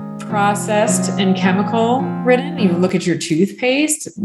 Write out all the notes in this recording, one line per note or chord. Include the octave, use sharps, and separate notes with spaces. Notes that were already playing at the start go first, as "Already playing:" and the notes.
Already playing: D#3 G#3 C#4 D#5
C3 F3 A#3 C#4
C3 F#3 C4 D#5
F5
F#5
A#2 F3 A#3 G#5
F3 C4
A#2 F#3 C4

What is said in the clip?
processed and chemical ridden. You look at your toothpaste.